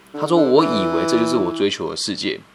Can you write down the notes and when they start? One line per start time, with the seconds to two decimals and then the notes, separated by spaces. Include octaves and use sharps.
0.14 D3
0.36 D3
0.58 E3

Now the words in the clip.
他说：“我以为这就是我追求的世界，